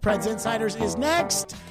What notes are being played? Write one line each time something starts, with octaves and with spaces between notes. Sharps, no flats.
E2 G3 A#3
D3 G3
E2
D3 G3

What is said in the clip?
Preds Insiders is next.